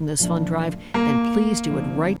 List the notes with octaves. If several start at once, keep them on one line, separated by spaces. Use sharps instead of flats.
A#2 F3 A3 D4
A#3
D3 F3 C4 D#4